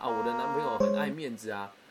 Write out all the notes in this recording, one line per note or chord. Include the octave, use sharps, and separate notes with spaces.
A#3
G#3 C5 C#5